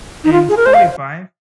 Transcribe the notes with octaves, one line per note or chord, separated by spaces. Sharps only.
D#4
F4
G#4
A#4
C5
F5